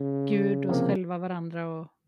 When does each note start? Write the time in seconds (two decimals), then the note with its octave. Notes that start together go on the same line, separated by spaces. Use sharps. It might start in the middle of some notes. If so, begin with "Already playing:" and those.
Already playing: C#3
0.69 C3 F3 A#3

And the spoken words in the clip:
Gud, oss själva, varandra och